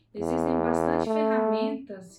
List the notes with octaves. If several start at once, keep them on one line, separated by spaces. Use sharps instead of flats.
E2
A3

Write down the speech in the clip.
existem bastante ferramentas